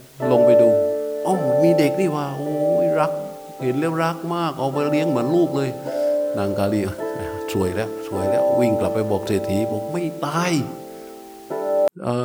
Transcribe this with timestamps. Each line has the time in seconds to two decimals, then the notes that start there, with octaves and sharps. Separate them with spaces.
0.20 A3 D4 A4 E5
1.33 C4 A4 D5
2.45 D4 G4 D5
3.59 E4 G4 C5 E5
4.73 G3 C4 A4
5.85 D4 C5 E5
6.98 E4 A4 E5
8.12 G3 C4 E4 A4
9.24 G3 E4 G4
10.37 A3 C4 G4
11.50 G3 D4 A4 E5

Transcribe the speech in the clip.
ลงไปดูโอ้มีเด็กนี่ว่า โอ้ยรักเห็นแล้วรักมาก เอาไปเลี้ยงเหมือนลูกเลยนางกาลีสวยแล้วสวยแล้ว วิ่งกลับไปบอกเศรษฐีบอกไม่ตายเอ